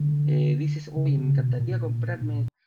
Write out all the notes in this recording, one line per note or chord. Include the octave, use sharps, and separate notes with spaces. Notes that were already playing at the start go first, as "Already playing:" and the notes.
Already playing: D3
C#3
C#3
B2
A#2
A#2